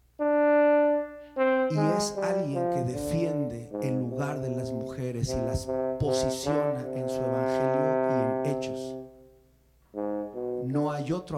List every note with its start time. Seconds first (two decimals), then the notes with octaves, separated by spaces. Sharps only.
0.21 D4
1.37 C4
1.76 G#3
2.16 G3
2.54 F3
2.94 D3
3.72 G#2
4.11 C3
5.28 C3
5.67 C3
6.06 C3
6.45 D3
6.83 C3
9.95 G#2
10.35 B2
10.74 D3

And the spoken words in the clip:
Y es alguien que defiende el lugar de las mujeres y las posiciona en su evangelio y en hechos. No hay otro